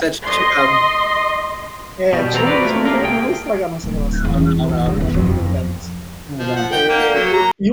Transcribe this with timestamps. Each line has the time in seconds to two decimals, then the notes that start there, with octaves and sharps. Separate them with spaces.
0.23 D#5 C6
2.13 B2 G3
2.33 E2 B3 C4 A4 A#5
2.47 F4 F#4 B4 D5
2.65 A3 A#3
2.85 A3 A#3 F4 G4 A#4
3.01 C2 G#4 G5
3.84 D1
4.25 E2
4.69 E2
4.86 D3
5.00 E2
5.14 F2
6.39 F3
6.56 F#5
6.72 G5
6.89 A#3
7.14 F#3
7.34 A#5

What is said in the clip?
set de Chicago. É, tirando isso, mas não vou, não vou estragar a nossa relação. Não, não, não. não. não. É, e